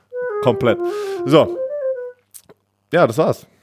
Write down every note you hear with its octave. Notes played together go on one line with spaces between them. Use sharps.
B4
G#4
G4
F4
F4
G#4
G4
F4
F4
C5
D5
C5
B4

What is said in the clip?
Komplett. So. Ja, das war's.